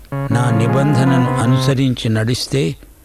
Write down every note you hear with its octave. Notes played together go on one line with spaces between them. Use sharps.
C#3
C#3
F3
G#3
F3
B3
C3
C3